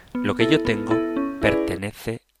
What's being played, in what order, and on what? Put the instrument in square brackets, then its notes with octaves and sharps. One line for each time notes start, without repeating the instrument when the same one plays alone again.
[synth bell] B3
E4 A4
B3
E4 A4
C#4
E4 G#4 B4 D5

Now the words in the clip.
lo que yo tengo pertenece